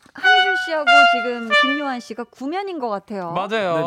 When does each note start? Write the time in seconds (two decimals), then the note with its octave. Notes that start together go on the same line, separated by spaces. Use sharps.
0.24 F#5
0.87 F5
1.51 D5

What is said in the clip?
한희준 씨하고 지금 김요한 씨가 구면인 것 같아요. 맞아요.